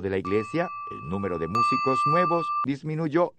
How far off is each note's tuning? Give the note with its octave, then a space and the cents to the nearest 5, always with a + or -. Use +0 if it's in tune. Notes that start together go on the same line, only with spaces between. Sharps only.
D6 -10
D6 +10